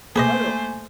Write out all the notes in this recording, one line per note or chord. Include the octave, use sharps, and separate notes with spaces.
A3 A#3 G#4 B4 C5 D#5 G#5 D6